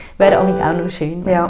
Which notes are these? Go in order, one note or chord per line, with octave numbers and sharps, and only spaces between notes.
A4
G4 B4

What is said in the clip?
wäre auch noch schön, ja.